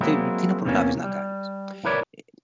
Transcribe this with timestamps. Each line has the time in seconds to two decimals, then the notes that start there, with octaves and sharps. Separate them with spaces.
0.01 F#3 G#3 A#3 C4 E4
0.65 E2 C3 E3 A#3 C#4
1.04 G3
1.85 E4 A#4 B4 C#5 D5